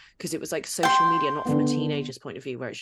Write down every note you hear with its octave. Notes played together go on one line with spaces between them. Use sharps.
G5 C6
D3 B3